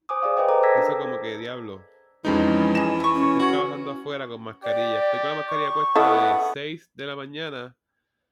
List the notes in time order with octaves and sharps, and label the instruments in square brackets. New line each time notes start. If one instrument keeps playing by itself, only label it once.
[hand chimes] C5 G#5 D6 D#6
G#4 D5 F5
G#4 B4 C5 D#5 G5
A4 B4 C5 A#5 D6
A5 E6 G#6 A#6 B6
D4 A#4
[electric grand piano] F2 G#3 D#4 [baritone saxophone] E3 [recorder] C#4
[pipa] D#4 G#4 [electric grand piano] E7
[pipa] E4 C#6
[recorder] C#4
[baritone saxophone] F#4 [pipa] C#5 C#6
[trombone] G4 [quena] D5
[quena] C#6
[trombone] B3 [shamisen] E4 A4 D#5 [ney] F#5